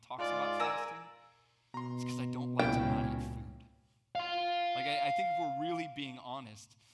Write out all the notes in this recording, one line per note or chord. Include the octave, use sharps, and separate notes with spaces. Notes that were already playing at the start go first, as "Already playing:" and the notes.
G#2 G#3 F4 D5
A#4 G#5 E6
B2 A#5 C6
C#2 A#2 C#3 A#3 C#4 E4 G5
F5 C6